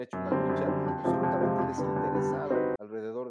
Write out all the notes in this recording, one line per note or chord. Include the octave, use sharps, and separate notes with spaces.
F#2
D3 G3 C4
F#2
D3 G3 C4
F2
C3 F3 G#3 C4
F2
C3 F3 G#3 C4
F2
D3 G3 B3
F2
D3 G3 B3
G3
C4 D#4 F#4 B4